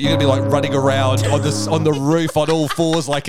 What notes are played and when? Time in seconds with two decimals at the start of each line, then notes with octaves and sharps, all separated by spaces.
0.04 G#2 C#4 C#5 B5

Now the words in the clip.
You're gonna be like running around on this on the roof on all fours like